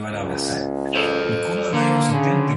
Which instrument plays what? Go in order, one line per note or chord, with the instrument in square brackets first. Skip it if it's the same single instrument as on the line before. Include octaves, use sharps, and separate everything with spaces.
[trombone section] C#2
[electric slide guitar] A4 C5
[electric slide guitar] D3 [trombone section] A#3
[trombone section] C#3